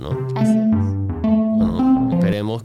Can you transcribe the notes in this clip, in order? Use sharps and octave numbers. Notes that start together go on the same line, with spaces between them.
C3
A3
G2
E2
A3
G#1
C4
E1
F3